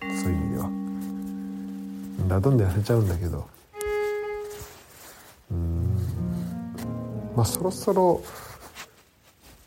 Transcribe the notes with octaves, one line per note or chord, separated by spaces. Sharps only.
G3 C#4 A#4
G#4
A1 A#2
F2 G#2 D#3 F3 A#3
G2 A#3
E2 A#2 D#3 G#3 A#3 C4
B1 G#2 G#3 A3
G2 C#3 F#3 B3 C4